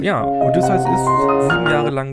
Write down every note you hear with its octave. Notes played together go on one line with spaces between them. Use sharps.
C#3 F5
D#5
C3
F#5
C3 A#5
C6
C#3
D#6
A#2 F6
F6